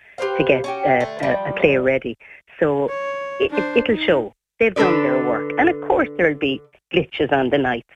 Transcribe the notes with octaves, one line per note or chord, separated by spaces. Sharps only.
G4 B4 C5 F5
C#4 F#4 G4
D3 A3
F3 G3
C#5
D4 C5
D#4
D3 D4 A4 B4 D5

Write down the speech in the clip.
to get uh, a, a play ready. So it, it'll show they've done their work, and of course there'll be glitches on the night.